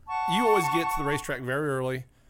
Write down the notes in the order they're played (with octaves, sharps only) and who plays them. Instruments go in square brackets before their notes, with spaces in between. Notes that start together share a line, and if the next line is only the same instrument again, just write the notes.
[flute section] F#5 A5 C#6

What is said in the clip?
you always get to the racetrack very early.